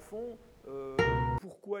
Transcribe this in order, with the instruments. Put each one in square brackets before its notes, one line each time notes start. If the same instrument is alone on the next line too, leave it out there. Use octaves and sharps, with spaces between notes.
[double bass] C#2 B2 [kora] A#4